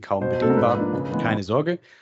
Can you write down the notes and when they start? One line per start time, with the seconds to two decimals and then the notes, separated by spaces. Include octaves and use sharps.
0.21 B2 C5
0.40 F#3 A3 D4 A4
0.50 A#4
0.57 G#2 B4
0.75 F3 A#3 D4
0.93 C#3
1.11 E3 G#3 B3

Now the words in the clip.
kaum bedienbar, keine Sorge,